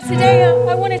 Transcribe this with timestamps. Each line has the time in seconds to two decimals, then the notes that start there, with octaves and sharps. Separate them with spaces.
0.02 B3
0.09 B2
0.15 A#3
0.22 B2
0.28 A#2